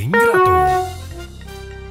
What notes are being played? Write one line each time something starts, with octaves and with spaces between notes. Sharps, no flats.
A#4
F#4